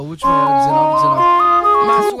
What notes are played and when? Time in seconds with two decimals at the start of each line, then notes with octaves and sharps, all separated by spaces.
0.23 C#4 C6
0.47 G#5
0.70 D#4 A#5
0.94 C6
1.17 F4 C6
1.40 D#6
1.64 G#4 D#6
1.75 C#6
1.87 C#6